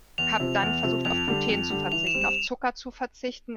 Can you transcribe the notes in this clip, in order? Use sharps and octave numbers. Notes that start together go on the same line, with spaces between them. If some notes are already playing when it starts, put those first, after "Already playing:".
E2 F7
C3 F3
E2
C3 F3
F2 F7
D3 G3 D4
F2
D3 G3 D4
E3 F7
E7
G3 C4
E7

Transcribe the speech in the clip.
habe dann versucht, auf Gluten zu verzichten, auf Zucker zu verzichten.